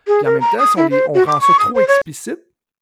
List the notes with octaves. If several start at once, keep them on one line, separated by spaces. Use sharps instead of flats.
G#4
A#4
A#5
D#6
E4
C5
F#4
D6
C#6
D#6
C5
C#5